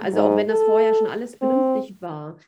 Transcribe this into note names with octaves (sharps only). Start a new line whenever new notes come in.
G#2
A4
C4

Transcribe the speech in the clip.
Also auch wenn das vorher schon alles vernünftig war.